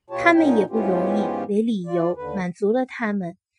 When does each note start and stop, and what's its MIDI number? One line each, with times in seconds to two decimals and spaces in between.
0.10 0.30 47
0.10 0.30 65
0.10 0.30 67
0.10 0.30 73
0.10 0.30 81
0.34 0.64 46
0.34 0.64 50
0.34 0.64 61
0.34 0.64 63
0.34 0.64 79
0.70 1.44 44
0.70 1.44 52
0.70 1.44 59
0.70 1.44 61
0.70 1.44 65
0.70 1.44 67
1.86 2.11 65
1.86 2.11 74
2.16 2.39 39
2.16 2.39 50
2.16 2.39 71